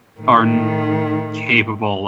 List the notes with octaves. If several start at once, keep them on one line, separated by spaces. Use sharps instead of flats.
A2 D#3